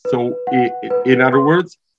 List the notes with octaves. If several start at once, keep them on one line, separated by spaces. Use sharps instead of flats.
B4
F#5
B4
C6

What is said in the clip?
So in other words,